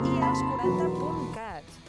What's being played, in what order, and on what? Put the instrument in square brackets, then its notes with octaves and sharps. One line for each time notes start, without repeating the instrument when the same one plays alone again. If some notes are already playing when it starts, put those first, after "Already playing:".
Already playing: [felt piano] F2 C#3 F#3 A#3 [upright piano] A#5 C6
[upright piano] A5 B5
[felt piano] E1 E2 B2 F#3